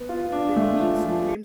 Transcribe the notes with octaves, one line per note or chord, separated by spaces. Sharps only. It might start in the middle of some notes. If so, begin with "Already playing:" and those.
Already playing: B3
F4
D4
G#3
A3
F3
F3